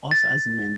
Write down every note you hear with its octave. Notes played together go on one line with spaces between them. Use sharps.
A6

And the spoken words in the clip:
us as men